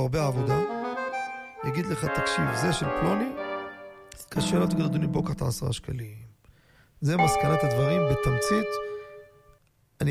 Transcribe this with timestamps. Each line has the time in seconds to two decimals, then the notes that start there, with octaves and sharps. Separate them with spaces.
0.19 G3
0.35 C#3
0.49 G#4
0.69 A#3
0.83 B3
0.96 C5
1.12 G5
1.59 A4
2.05 C#4 G#4 C5 C#5 D#5 F5
2.44 E3 F#3 F4 G#4 A4 G#5
2.82 B3 D4 G4 G#4 C#5 D#5
3.37 G2 G3 A#3 D5
4.35 F3 G3 D#4 B4 E5 A5
7.19 G#4 D5 G5